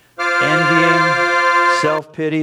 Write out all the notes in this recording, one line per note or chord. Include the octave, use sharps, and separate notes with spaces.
F4 C5 F5 D6 F6